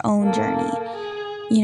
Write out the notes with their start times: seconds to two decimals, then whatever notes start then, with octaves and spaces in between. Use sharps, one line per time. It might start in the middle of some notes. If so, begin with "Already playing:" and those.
0.22 A#3 A4
0.95 G#4